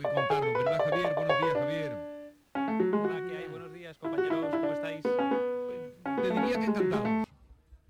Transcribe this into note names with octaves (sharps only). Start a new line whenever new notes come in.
D5
C#5
G#4
A4
B4
E5
D5
C#5
D5
D5
C#5
B4
D4
C#4
A3
F#3
G#3
F#4
E4
F#4
E4
D4
E4
D4
B3
C#4
B3
C#4
B3
A3
C#4
B3
A3
G#3
F#3
G#3
A3